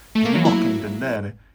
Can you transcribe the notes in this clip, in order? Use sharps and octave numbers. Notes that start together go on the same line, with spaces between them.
A3
A#3
F#3
E4